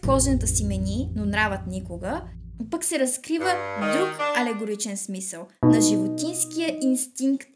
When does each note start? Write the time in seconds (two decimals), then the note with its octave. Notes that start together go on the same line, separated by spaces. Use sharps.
0.03 A1 F2
3.39 G2
3.81 D#3
4.19 D4
5.63 B2 D#4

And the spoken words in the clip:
кожената си мени, но нравът никога, пък се разкрива друг алегоричен смисъл на животинския инстинкт